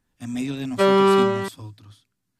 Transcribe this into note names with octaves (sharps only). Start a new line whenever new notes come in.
G3